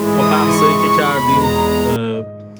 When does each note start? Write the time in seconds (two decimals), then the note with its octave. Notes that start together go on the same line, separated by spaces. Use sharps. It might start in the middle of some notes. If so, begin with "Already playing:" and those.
Already playing: G#2 E3 G#3
0.20 D#6
0.51 C#6
0.81 C#6
1.12 E2 B2 G#3 B5
1.43 A#5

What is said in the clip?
خب بحثایی که کردیم